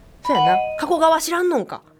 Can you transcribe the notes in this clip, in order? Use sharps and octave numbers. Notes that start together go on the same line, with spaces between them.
B5
F#5
D#5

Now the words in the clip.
そうやな。加古川知らんのんか。